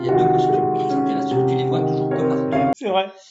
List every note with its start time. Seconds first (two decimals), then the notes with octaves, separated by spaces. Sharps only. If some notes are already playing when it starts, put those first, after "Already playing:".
Already playing: C3 F4
0.09 D#3 F#4
0.50 G#3
0.90 C#4
1.31 C3
1.71 D#3
2.11 C4 A#4 C#5
2.52 C#3 C#5 F5